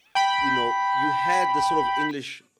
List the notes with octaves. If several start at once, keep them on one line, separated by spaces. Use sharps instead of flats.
G5 B5